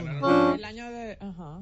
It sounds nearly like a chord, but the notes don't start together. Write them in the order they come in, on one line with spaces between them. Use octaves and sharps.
C#4 F3 D4